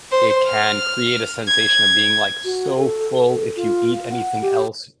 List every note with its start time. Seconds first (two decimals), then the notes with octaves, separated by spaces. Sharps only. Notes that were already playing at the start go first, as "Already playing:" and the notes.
0.11 C5
0.47 F6
1.48 G#6
2.44 F#4
2.76 A4
3.26 A4
3.56 F4
4.10 F#5
4.42 G4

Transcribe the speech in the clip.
it can create a sensation of being like so full if you eat anything else,